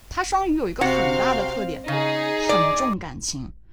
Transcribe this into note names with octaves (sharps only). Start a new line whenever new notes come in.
C3 C4 F#4 F5 F#5
C#3 D#4 G#4
D5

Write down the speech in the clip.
他双鱼有一个很大的特点，很重感情，